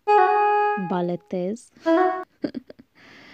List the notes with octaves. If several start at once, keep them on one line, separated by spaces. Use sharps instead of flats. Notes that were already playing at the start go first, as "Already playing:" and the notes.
G#4
F#4
G#4
E4
F#4